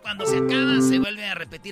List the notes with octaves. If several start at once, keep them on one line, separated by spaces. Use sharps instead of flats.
A4
C3 G4
C4
C3 G4